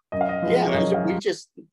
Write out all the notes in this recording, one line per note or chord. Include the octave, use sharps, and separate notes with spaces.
F#2 D#5
F5
D#5
F3 G#3 B4
C#5
F#2 D#5
F5
F3